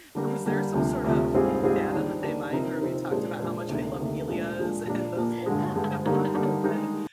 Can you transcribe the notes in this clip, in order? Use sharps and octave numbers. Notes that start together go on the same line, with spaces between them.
D3 G3 A#3
D3 G3 A#3
D2 C3 F3
D2 C3 F3
G#2 G3 C4 F4 G#4
G#2 G3 C4 F4 G#4
D#3 A#3 D4
D#3 A#3 D4
C3 F3 C4 D#4 A#4
C3 F3 C4 D#4 A#4
A#2 G#3 D4 G#4 C5
A#2 G#3 D4 G#4 C5
D2 C3 D#3 A#3
D2 C3 D#3 A#3
A#2 F3 G#3 D4
A#2 F3 G#3 D4
A#2 F3 A#3 D4
A#2 F3 A#3 D4
G2 D3 G#3
G2 D3 G#3
D3 G3 A#3 D#4 G4
D3 G3 A#3 D#4 G4
D#3 G#3 D#4